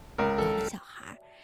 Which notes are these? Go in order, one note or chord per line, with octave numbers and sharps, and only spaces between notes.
C#2 A#4
A4